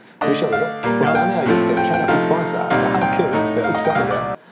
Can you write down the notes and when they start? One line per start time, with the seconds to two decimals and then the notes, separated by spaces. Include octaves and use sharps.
0.21 D3 A3 D4 D#5
0.53 F5
0.83 A#2 G3 A#3
1.07 F5
1.15 G5
1.46 A2 F3 A3 C4 F4
1.77 G5
1.94 G5
2.08 C3 F3 A3 D#4 F5
2.70 C2 A#2 G3 C4 D#4 F5
3.01 G5
3.33 A2 A3 D#4
3.64 F5
3.75 D#5
3.85 G5
3.90 D#5
3.95 C2 A#2 G3 F5
4.11 D5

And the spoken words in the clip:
nu kör vi rock. Och Ja. sen när jag har gjort det då känner jag fortfarande såhär, det här var kul, jag uppskattade det.